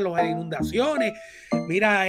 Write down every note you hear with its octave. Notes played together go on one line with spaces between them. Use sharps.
A3 E4 A4 F5
D#2 D#3
E5
E3 A#3 D5 C7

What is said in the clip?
las inundaciones, mira